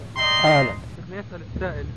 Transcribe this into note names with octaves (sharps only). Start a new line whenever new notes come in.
D5 D#5 G5 A#5 C6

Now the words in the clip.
أهلا. يسأل السائل.